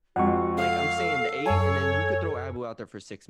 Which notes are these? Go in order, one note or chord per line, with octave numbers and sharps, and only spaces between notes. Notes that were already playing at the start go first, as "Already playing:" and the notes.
F2 G#3 F#4 F#5 C#6
A4 F5
F#2 C#5 G#5 A5